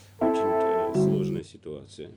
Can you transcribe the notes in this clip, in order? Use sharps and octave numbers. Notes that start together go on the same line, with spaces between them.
C4 E4 A4
D3 G3 F#4